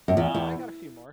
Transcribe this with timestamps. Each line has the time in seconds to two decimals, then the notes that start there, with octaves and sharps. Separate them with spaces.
0.08 F#2
0.17 E2
0.34 E2